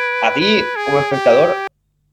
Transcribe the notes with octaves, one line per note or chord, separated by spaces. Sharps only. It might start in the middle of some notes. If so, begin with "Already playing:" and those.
Already playing: B4 G#6 D7
B4
G#4
G4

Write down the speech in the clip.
a ti como espectador